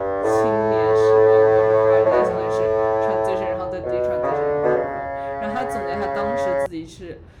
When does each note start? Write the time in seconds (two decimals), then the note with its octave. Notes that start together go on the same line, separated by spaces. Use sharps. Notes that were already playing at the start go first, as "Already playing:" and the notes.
Already playing: G2
0.24 A2
2.04 A2
2.11 B2
2.19 A2
3.84 B2
4.23 C#3
4.29 D3
4.64 B2
4.74 C#3